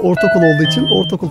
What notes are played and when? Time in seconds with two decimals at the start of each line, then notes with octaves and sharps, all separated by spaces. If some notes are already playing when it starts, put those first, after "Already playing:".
0.17 E5 F#6
0.42 A6
0.64 D#3 G7